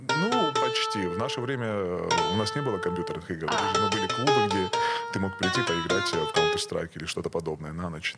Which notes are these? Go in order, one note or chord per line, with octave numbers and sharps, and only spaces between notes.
A#4
A4
A4
A#4
A4
A#4
A4
A4
A4
A4
G#4
A4
A#4
F#4
F4
E4
F4
A4
G#4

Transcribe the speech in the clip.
Ну, почти. В наше время э, у нас не было компьютерных игр. А. Же, ну, были клубы, где ты мог прийти поиграть э, в Counter-Strike или что-то подобное на ночь.